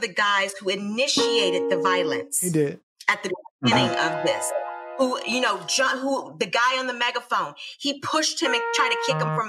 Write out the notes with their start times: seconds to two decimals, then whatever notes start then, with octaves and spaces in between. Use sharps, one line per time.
1.17 C#4 A#4 A#5
3.71 F4 B4 D#5 F5 G#5 A5
8.45 A#4
9.09 D#3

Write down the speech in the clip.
the guys who initiated the violence He did. at the beginning of this. Who, you know, John, who the guy on the megaphone, he pushed him and tried to kick him from